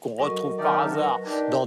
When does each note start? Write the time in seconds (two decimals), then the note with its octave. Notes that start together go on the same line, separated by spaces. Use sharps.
0.19 F#3 F#4 A4 A#4 D#5 C#6
0.58 D#3 D#4 G4 D5 E5 A5 F6
0.91 F#4 B4 A#6
1.25 D4 D#4 G4 A#4 D5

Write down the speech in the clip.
qu'on retrouve par hasard dans